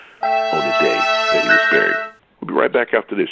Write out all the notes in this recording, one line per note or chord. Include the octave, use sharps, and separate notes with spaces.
A3 E5 G5
F#6 G6 A#6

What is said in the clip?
on the day that he was buried. We'll be right back after this.